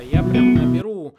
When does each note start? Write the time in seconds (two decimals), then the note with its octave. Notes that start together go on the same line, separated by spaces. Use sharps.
0.13 B2 E3
0.24 F#3
0.34 A3 B3
0.45 F#3
0.55 B2 E3